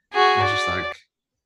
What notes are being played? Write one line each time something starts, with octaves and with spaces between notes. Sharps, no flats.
F#4 G#4
D5